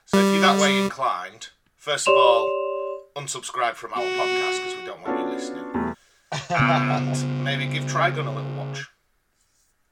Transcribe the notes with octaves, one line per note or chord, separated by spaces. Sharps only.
G3
G4 C#5 D5 C6 E7 F7
F#4
B3 C#4 D4 F4 F#4 A4
E2 B2 G3 A3
C#3 B3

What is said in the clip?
so if you're that that's- way inclined, first of all, unsubscribe from our podcast because we don't want you listening, and maybe give Trigun a little watch.